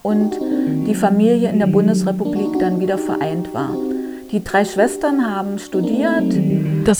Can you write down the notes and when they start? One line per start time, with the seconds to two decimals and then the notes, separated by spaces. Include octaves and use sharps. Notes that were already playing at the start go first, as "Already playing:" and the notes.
0.10 D4 F#4
0.21 D#4 G4
0.31 D4 F#4
0.41 C4 D#4
0.51 A#3 D4
0.67 D#3
0.82 F#3
1.44 G3
1.54 F#3
1.63 D#3 G3
2.25 A#3 D4
2.36 F#4
2.45 D#4
2.55 D4 F#4
2.97 D#4 G4
3.58 D#4 G4
3.69 F#4
3.74 C4 D#4
4.50 F#4
4.64 G4
4.77 D4 F#4
5.12 D4 F#4
5.73 C4 D#4
5.83 A#3 D4
5.93 A3 C4
6.04 C4 D#4
6.19 F#3 A3
6.35 D#3 G3
6.50 D#3 G3
6.65 D#3 G3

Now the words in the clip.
und die Familie in der Bundesrepublik dann wieder vereint war. Die drei Schwestern haben studiert, das